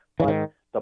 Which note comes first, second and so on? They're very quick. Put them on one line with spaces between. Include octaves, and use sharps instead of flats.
E3 G#2 D#3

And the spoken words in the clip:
but the